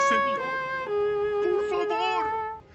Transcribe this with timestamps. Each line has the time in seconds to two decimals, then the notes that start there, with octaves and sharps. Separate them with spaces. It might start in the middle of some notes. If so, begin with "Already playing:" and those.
Already playing: C#5
0.40 C5
0.89 G#4
1.89 A4